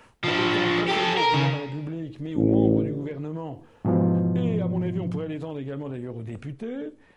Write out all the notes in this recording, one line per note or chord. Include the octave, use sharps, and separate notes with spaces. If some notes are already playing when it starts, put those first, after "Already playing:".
F3 D4
G4 A4
A#4
C#3
A1
G#2 B2 E3 F3